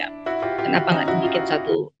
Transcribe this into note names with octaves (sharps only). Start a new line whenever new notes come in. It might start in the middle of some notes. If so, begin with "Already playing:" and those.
Already playing: D4 E4
E4 F#4
F4 G4
F4 G4
E4 F#4
C#4 D#4
E4 F#4
F4 G4
E4 F#4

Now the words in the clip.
ya, kenapa nggak dibikin satu